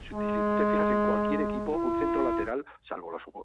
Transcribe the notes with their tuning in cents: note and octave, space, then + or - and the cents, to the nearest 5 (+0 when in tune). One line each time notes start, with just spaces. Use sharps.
G#3 +5
E4 +40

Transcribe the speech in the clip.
Si, si tú te fijas en cualquier equipo, un centro lateral, salvo los